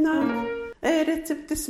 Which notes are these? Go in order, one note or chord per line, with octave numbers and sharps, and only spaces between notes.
C#4
A#3
A#4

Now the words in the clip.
nāk, e-receptes